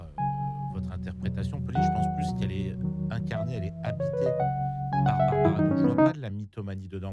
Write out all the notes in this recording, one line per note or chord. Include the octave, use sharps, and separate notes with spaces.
C#2 C#3 F#3 G#5
E2 B2 F#3
E2 B2 F#3
E2 D#3 F#3 F#5
C#2 B2 F#3
E2 D#3 F#3
F#2 E3 E5
F#2 C#3 E3 D#5
C#5
B4
D#5
C#2 C#3 F#3 F#5
C#2 C#3 F#3 G#5
F#5
E5
G#4
F#2 D#3 F#3 E4
D#4
C#4
B3
C#3 D#4